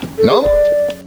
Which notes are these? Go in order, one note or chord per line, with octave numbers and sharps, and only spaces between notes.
A4
G#4
D5